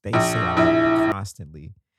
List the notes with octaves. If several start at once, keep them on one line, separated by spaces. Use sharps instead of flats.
A#1
A#1 E4